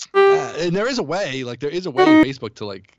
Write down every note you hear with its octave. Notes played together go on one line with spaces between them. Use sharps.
G4
F#4
D#4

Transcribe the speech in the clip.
Uh, and there is a way, like there is a way in Facebook to like